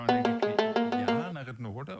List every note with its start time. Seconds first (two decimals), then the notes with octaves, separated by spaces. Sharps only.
0.09 B3
0.25 A#3
0.42 G#3
0.59 A3
0.76 A#3
0.92 B3
1.08 A#3